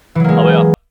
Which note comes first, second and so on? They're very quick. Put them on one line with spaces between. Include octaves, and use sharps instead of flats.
E3 F#3 A#3 G#3